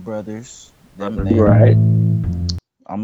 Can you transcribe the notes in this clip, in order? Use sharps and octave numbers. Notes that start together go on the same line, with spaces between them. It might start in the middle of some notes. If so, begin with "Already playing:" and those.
G2
A2 E3
F2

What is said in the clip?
brothers. Them, they, right. I'm